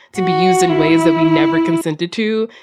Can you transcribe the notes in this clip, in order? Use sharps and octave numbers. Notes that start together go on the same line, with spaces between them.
F#4
E4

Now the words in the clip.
to be used in ways that we never consented to.